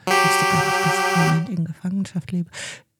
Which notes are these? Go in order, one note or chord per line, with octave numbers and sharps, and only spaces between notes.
F#3 G4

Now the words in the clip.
Ich wusste gar nicht, dass ich im Moment in Gefangenschaft lebe.